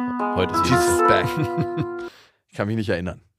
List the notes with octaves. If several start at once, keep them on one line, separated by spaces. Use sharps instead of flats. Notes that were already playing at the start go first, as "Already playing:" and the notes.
Already playing: B3
G#3
E4
F4
B4
A4
B4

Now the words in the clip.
Heute ist Jesus. Jesus back. ich kann mich nicht erinnern,